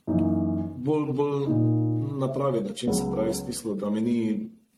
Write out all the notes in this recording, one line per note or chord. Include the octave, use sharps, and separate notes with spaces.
F#2 E3 A#3 D#4
A#2 A#3 D#4
C#2 C#3 F#3 B3